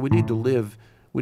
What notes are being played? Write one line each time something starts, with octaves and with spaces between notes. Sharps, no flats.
A2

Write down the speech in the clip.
we need to live, we